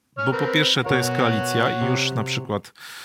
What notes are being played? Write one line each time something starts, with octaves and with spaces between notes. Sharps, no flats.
C#5 F6
C4 A#4 B4
B2 F#4 A#4 C#5 F#5
C3